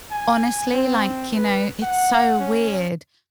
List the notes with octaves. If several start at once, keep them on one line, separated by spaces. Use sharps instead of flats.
G#5
C4
B4
F#5
C#4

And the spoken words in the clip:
honestly, like, you know, it's so weird.